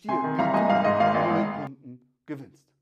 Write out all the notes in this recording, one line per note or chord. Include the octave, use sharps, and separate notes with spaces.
C3 G#5 C6
D#3
C2 F5 A#5
C2 D#5 G#5
G#1 F5
G#2 D#5
G#1 F5
G#1
G#1